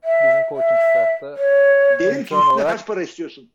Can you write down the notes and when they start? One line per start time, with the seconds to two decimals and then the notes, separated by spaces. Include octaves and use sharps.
0.04 E5
0.56 E5
1.36 C#5
2.32 C6